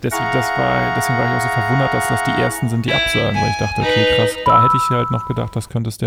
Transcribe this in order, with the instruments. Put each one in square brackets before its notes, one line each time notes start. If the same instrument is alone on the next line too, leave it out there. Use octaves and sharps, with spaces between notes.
[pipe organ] E4 G#4 F5 F#5 A#5 C#6
[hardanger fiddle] E4
G#5
D#4 B4
[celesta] B5 E6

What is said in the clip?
Das, das war, deswegen war ich auch so verwundert, dass das die ersten sind, die absagen, weil ich dachte, okay, krass, da hätte ich halt noch gedacht, das könntest du